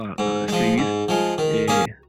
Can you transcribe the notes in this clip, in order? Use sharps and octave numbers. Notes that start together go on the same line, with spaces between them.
G#2
F3 G#3
G#2
F3 G#3
D#3
A#3 C#4 G#4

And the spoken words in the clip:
a, escribir eh,